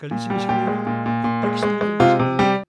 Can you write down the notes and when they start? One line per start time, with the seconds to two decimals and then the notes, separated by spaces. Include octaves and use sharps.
0.11 A#2
0.30 G3
0.49 A#2 G4
0.67 G#3
0.87 A#2
1.06 A#2
1.24 A#2
1.43 G#3
1.63 G#3
1.81 G#3
2.00 C3 F4
2.19 C3
2.39 G3 G4